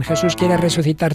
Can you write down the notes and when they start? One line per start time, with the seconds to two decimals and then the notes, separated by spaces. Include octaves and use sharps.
0.07 A2 E5
0.24 A2
0.39 A2 A5
0.56 F#3